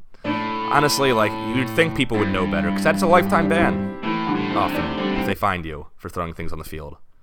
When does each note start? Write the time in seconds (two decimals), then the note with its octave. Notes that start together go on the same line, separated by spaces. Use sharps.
0.24 A2 A3 D4
2.14 G2 C4 E4
3.09 G4
3.26 G4
3.42 D4 G4
3.55 C4 E4
4.03 A2 E3 A3
4.27 D3 G3
4.35 A2
4.51 C4 E4
4.59 D3
4.67 C3
4.74 A3 D4
4.97 D3 G3 C4
5.10 C3
5.16 C4